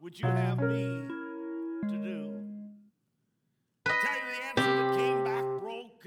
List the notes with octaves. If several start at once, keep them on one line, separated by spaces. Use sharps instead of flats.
B2 F#3 F4
C#4 A#4
E4
G#3
B4 D#5
C3 G4